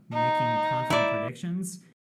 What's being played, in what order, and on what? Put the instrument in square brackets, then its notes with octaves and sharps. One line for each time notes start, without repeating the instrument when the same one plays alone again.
[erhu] D#4
[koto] E4 D5